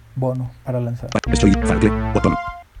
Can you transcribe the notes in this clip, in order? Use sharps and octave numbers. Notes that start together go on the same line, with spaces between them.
B1 A#3
A2 A3
F5 C6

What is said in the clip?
bonos para lanzar. Estoy. Farcle. Botón.